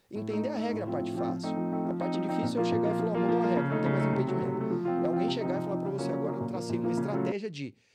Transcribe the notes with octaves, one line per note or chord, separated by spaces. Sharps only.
A2
A3 D#4
A2
A3 D#4
A2
F3 C4 F4
A2
F3 C4 F4
F3
A3 C4 D#4
F3
A3 C4 D#4
F3
C4 D#4
F3
C4 D#4
A#2
F3 A#3 F4
A#2
F3 A#3 F4
F3
A#3 F4
F3
A#3 F4
C#3
A3 D#4
C#3
A3 D#4
C3
F#3 A3
C3
F#3
A3
F3
C4 F4
F3
C4 F4
C3
F3 C4 D#4
C3
F3 C4 D#4
C#3
F#3 A#3 C#4 F4
C#3
F#3 A#3 C#4 F4
A#2
F3 A#3
A#2
F3 A#3
C#3
F#3 A3 C#4 F4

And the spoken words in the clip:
Entender a regra é a parte fácil. A parte difícil é eu chegar e falar, ó, mudou a regra, não tem mais impedimento. É alguém chegar e falar para você, agora eu tracei uma estratégia de,